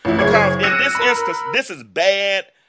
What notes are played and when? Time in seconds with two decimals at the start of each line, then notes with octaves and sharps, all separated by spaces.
0.05 A1 E3 E4
0.19 F#1 G#4 C#5 G#6
0.63 E6 F#6 A#6 C#7 D#7 E7
0.95 A#4 B5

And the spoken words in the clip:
Because in this instance, this is bad